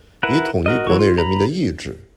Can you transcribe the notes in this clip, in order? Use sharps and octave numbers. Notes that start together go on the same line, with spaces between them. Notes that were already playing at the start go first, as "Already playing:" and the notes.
E4 A#4 B4 F#5
F#4 A#4 D#5
E3 F#3 G4 C#6
F4
A#5 B5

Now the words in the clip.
以统一国内人民的意志，